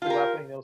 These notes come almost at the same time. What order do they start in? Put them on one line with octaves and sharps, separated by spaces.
F4 G4 A#4